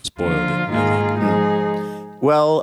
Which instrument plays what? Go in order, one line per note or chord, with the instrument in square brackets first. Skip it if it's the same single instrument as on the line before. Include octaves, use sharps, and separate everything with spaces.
[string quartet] D3 F3 A#3 F4
G#2 D#3 A#3 F4 G#4
F3 G#3 D#4 G#4